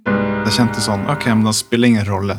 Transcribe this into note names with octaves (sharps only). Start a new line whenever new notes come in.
C2 G#2 B4